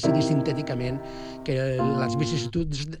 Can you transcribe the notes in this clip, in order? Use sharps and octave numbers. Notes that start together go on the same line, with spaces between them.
C3 D#3 E4
A#2 F4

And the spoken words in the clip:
sigui sintèticament, que les vicissituds